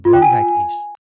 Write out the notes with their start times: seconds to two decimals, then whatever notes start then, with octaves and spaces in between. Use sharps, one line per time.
0.05 F4
0.13 G5
0.22 G#5